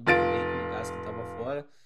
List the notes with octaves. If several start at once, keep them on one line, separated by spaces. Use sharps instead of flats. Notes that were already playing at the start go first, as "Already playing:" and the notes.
F1 F4 A6 D7